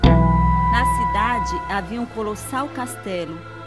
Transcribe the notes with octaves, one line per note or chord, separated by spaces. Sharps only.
B1 E3 B5